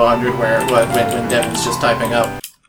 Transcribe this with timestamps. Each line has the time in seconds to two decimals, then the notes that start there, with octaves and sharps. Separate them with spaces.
0.04 B5
0.11 C3 A5
0.27 C3 B5
0.43 E3 A5
0.58 C3 A5
0.75 A1 G5
0.90 G2 F5
1.06 A3
1.23 E3
1.38 E2 G5
1.55 C3 A5
1.67 C6
1.70 E3 B5
1.86 C3 C6
2.02 G2 B5
2.18 B3 G5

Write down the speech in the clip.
100, where what, when when Devon's just typing up.